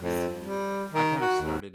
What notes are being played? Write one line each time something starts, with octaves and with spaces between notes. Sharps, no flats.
F2
G3
D#3
F#4
D#2